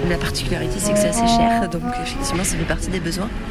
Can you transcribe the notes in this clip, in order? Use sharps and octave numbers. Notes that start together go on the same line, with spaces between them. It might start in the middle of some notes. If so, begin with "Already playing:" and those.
Already playing: C#3
B2
G#3
A#3
B3
C#4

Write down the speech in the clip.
La particularité, c'est que c'est assez cher. Donc, effectivement, ça fait partie des besoins.